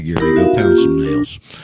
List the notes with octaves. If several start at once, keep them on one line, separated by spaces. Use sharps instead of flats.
B3 D#4 E4 G4 A#4
F#4 E5 F5
A#3 F4 G4
C#4 G4
D4 A#4